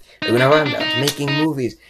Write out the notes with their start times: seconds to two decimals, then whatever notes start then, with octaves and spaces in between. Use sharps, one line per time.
0.22 D#4
0.38 D4
0.52 D4
0.66 D4
0.81 D#4
1.28 D#4